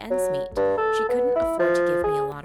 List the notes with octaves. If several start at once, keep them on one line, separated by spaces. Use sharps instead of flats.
F#3
G2
A4
B3
E4
F3
G#4